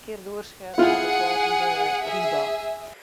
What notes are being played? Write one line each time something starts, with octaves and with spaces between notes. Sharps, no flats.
E4 F4 G#4 F#5
G#4 E5